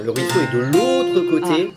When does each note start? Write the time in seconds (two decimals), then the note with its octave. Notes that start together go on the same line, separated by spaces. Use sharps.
0.16 F3
0.29 C3
0.73 F4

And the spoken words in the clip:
le ruisseau est de l'autre côté.